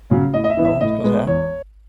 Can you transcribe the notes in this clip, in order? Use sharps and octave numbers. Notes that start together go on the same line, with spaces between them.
C#3 F#3 C#4
A2 D#5
D#5
E5
E3 B3
E5
A2 D#5
G#3 B3
E2 C#5